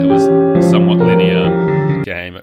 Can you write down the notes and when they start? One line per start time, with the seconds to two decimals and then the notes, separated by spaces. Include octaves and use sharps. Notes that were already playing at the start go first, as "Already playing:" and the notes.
Already playing: E3 C#4
0.10 G4
0.55 E3 F3
1.00 A#4
1.44 E3 G4
1.67 D3
1.89 C#3